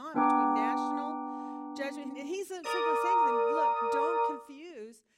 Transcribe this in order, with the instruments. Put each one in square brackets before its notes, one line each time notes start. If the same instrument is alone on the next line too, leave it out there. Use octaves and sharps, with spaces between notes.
[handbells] B3 D4 B4 G5 A#5 D6
[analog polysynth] A#4 D5 D#6